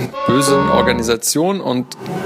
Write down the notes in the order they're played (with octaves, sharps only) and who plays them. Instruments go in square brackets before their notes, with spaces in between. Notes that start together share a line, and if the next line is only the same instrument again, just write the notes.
[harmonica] D4 C#5
[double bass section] D#2 G#3 [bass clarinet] F#3 [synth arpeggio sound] G#4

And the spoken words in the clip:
bösen Organisation und